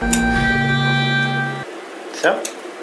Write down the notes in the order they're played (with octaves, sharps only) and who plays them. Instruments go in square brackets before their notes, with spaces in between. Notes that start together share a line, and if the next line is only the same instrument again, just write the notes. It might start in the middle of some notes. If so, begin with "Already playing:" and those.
[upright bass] A1 A2 [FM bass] A#3 [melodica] G5
[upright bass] C#3 G#3 [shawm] G4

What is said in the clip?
Все?